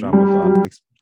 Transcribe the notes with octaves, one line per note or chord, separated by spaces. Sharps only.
G3
F#3